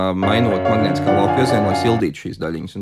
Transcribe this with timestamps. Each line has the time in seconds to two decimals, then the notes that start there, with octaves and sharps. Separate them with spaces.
0.22 F#2 C#5 F5
0.51 F#2
0.65 C#5 F5
0.79 D3
1.07 F3 D5 F#5
1.28 F5 G#5
1.36 F#2
1.49 D5 F#5
1.64 F#2
1.71 F5 G#5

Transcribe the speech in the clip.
mainot magnētiskā lauka virzienu, lai sildītu šīs daļiņas.